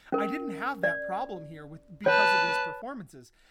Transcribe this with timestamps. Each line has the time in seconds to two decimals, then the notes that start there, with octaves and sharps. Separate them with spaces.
0.12 C#4 A#4
0.83 D5
2.06 B4 C#5 A5